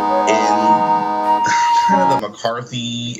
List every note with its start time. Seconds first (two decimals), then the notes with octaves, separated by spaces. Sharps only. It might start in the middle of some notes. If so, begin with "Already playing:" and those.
Already playing: G#3 B3 D#4
0.09 C#5
0.26 E5
0.43 G#5
0.58 A#5
1.24 A#5
1.89 B2 F#3 C#4